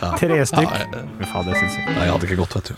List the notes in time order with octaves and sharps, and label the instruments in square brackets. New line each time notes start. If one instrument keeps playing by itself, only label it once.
[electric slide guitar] G#2 F3 A#5
A2
[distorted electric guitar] G5
[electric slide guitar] G#3 [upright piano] D5 B6
[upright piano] E3 [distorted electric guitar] C4 G#4 [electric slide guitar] C#4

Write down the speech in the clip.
Tre stykk. Fy faen, det er sinnssykt. Nei, jeg hadde ikke gått, vet du.